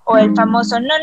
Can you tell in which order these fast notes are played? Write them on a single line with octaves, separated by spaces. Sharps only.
F#3 C4 D#4 G#3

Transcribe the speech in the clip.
o el famoso no,